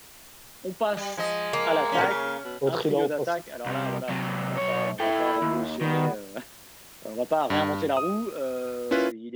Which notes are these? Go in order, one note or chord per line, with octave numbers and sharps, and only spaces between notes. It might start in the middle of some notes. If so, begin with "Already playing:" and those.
G3
F3 G#3 D#5
A#3
C#4
C#3
B2
C2 C3
C3 F#3
B1 C#5
E4 A4 G5
D#2
D#3 G3 B3
G2
D#6
C#4 E4 F4 B4